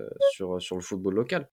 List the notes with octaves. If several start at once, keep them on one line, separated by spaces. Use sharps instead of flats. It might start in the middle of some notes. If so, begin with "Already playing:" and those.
C#5